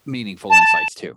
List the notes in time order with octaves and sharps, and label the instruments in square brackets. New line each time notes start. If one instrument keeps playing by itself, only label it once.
[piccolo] A5